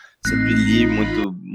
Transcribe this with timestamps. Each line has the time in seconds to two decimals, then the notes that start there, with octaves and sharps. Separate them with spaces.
0.25 A1 A3 C4 D#4 F#6 A#6 C7
0.67 D#4 F4 B5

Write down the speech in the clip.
Sempre li muito,